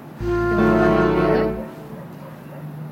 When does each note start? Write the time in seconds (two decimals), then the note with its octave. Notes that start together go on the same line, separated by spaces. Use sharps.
0.20 A1 F4
0.58 D#3 F#3 A3